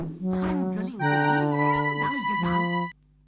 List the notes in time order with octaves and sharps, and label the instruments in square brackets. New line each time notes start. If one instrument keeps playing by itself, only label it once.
[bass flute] F#3
[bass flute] D3 [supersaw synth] G5 A#5 F#6
[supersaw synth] B5 B6
[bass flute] F3